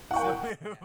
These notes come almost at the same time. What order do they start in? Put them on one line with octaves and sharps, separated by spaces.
F#5 C#6 G5 A#4